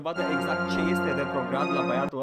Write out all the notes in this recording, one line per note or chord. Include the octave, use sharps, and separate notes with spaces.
F#2 F3 F6
D#6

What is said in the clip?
vadă exact ce este retrograd la băiatul